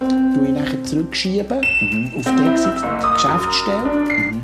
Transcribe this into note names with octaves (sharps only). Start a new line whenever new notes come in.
C4
E7
C4
E4
E6
F#1
D#6
F#2
D4
C7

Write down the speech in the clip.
tue ich nachher zurückschieben auf die Exit Geschäftsstelle.